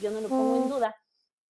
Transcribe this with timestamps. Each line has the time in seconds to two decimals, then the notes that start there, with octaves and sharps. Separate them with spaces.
0.31 C4